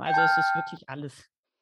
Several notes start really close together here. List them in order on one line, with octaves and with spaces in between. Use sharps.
G5 G6 A5 F6